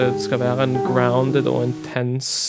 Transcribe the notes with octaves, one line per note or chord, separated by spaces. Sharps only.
G#2 G4
G#2
G4
F#3 F#4
D#3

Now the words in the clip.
det skal være en grounded og intens